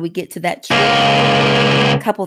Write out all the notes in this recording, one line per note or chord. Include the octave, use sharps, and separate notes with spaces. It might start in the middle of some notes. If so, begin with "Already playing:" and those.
C#2 A#3